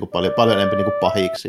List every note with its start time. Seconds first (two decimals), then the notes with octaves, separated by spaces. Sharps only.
0.13 D5
1.05 E5